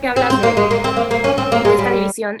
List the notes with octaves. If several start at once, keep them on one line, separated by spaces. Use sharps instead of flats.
C4
C4
A#3
G#3
A#3
C4
A#3
A#3
C#4
C4
A#3
G#3
G3